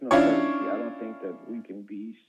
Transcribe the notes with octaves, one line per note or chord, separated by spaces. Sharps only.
C#4 D4 E4 F4 C#5